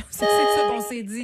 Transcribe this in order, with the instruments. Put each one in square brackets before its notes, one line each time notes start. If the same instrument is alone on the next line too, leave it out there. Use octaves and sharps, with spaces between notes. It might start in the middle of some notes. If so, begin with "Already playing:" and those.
[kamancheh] G#4 [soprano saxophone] D#5